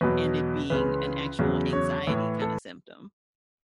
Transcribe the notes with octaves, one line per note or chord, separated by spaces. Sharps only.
E2 B2 F#3 B4
C#2 C#3 E3 B4
E2 C#3 F#3
C#5
A2 E3
A4